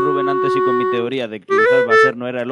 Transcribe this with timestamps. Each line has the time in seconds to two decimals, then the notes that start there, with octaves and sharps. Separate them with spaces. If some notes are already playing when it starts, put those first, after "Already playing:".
Already playing: F#4
1.50 G4
1.58 A4
1.66 B4
1.89 A4